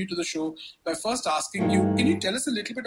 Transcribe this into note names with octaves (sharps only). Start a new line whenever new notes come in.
G2 D#3 E3 A3 A#3